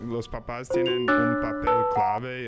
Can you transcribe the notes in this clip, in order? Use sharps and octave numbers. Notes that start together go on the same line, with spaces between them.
F4 C5
F#4 F7
D4 C#5 D6 E6 F#6 A6
B4 A5 E6
F#5 A#5